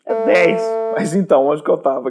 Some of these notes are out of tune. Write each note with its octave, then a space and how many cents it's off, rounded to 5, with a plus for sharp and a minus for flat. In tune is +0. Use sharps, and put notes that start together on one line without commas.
A3 +30